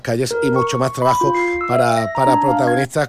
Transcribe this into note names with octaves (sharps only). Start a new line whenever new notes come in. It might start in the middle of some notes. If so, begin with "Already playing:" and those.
A#4
C#6
B5
F4
C7
E6
E5
A#6
A#5
D4
F5
G#6